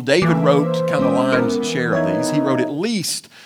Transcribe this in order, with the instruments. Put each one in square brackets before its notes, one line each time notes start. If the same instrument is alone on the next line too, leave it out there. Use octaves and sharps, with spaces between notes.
[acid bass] E3 [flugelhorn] A3 [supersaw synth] A#3 E5 [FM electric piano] D6
[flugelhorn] C5
[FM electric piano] G#3 C#4 D6 [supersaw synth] E5 G5 D#6
[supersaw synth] E3 B3 [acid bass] A#4
[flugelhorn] D#4 [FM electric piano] C#5 E5 G#6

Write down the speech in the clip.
David wrote kind of the lion's share of these. He wrote at least